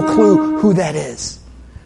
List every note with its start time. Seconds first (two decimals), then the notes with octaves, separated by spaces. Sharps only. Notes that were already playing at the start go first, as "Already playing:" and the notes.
Already playing: D#4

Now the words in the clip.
clue who that is?